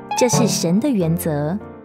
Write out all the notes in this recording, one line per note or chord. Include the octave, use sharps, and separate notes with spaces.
G#5
A5
D3 F#3 A3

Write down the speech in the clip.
这是神的原则。